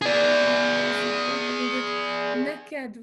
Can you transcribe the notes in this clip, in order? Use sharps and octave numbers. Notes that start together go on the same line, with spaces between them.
G#4 D5